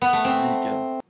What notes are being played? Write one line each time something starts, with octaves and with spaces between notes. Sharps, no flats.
B3
A3
C4